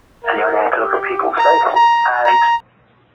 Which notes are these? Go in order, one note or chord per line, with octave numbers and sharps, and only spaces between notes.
A#4
G4
A#5
A#5
A#5